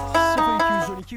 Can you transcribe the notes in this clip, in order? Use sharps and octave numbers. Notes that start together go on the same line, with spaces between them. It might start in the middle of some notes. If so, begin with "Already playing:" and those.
Already playing: C#3
E4
C#3 D#4
E4
B3